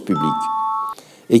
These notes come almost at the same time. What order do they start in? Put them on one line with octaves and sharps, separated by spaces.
E6 A5 C#6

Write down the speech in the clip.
publique. Et